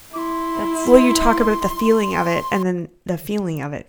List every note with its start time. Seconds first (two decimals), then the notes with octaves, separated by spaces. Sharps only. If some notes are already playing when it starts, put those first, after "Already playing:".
0.13 E4 D6
0.18 C6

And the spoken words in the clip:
that's well, you talk about the feeling of it and then the feeling of it